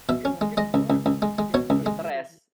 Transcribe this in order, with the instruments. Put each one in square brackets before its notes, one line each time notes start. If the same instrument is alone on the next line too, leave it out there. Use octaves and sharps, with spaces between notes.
[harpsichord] B2 E5
C#4
G#3
G#3 D#5
C#2
C#2
C#2
G#3
G#3
B2 C#5
C#2
G#3